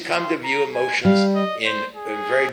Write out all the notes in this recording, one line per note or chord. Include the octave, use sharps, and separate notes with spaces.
C6
A#5
G#5
G3 F5
D#5
C5
G#4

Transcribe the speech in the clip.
come to view emotions in very